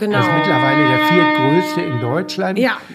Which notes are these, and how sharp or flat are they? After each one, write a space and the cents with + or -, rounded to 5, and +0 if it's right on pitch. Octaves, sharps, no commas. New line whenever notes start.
D#4 -35